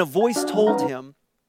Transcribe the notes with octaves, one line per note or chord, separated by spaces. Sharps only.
G#5
D4 F#4 F5
F#3 G#3
C#4 D#4 B4 F5 F#5 A#5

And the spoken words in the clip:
a voice told him,